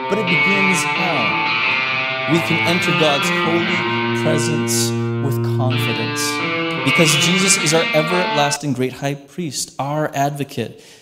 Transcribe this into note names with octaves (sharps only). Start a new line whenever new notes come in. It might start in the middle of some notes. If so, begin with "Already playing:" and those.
Already playing: C3
D3
E3
D3
A2
A#2
C3
A2
A2
G3
F3
G3
F3
A2
A2
A#2
D3
E3
C3
D3
E3
F3
G3
G3
A#3
A#3
A3